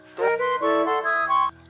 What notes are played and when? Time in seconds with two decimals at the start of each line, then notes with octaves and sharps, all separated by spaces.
0.20 A#4 D#5
0.38 B4 C6
0.61 E4 A4 D5 C#6
0.86 A4 F#5 C6
1.03 E5 D#6 E6 G#6
1.28 G5 C6 C#6